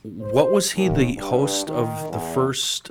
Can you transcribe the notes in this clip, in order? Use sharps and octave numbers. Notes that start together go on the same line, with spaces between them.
C5
D#2
G2
D#3
E2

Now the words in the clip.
what was he the host of the first?